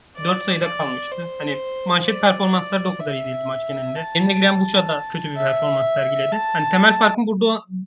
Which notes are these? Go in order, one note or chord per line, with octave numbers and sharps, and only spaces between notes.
D5
D5
C5
D5
E5
A5
E5
A5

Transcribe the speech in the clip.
4 sayıda kalmıştı. Hani manşet performansları da o kadar iyi değildi maç genelinde. Eline giren Buşa da kötü bir performans sergiledi. Hani temel farkın burada